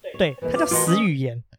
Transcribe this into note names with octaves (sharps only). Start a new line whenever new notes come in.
C#5
E3 G#3 A#3 B4
F4 C#5 E5 D6
E3 A3 F4 F#4 A#4 D#5 C6
C#4 D#6